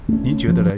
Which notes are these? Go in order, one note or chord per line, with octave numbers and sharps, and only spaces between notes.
A3 C#4
F3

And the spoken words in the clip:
您觉得呢？